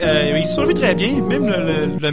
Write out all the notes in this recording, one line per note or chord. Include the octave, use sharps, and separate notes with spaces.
A#1 A#2 F#3 A#3 D#5
D#5
A#1 A#2 F#3 A#3 G#4
A#4
A#1 A#2 F#3 A#3 F#4
G#4
D#5
C#5
A#1 A#2 F#3 A#3 A#4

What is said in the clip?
euh, il survit très bien. Même le, le- le